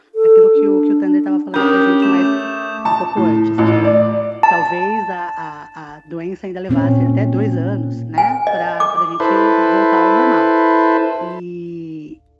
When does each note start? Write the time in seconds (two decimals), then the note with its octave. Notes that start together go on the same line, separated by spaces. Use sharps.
0.15 A4
0.56 D4
1.54 C#4 D4 G4 A#4 D#6 G6
2.02 A3 D6 E7
2.85 A5
3.17 A2
3.58 A1
3.85 D5
4.43 A5
6.69 A#2 C4 C#4
8.18 G#5
8.47 D#5
8.80 D6
9.20 E4 A4 B4 C5